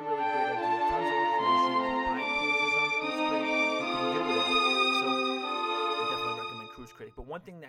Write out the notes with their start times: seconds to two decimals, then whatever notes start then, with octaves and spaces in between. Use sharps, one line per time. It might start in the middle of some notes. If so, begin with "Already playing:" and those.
Already playing: D4 A4
0.22 G5
0.62 D4 F4 A4 A5
1.03 A#5
1.43 A3 C4 F4 C6
1.84 A#5
2.23 D4 A4 D6
3.05 A3 C4 D#4 D#6
3.46 D6
3.86 C4 F4 A4 D#6
4.27 D#6
4.67 C4 G4
5.07 D#6
5.48 D4 F4 A4 D#6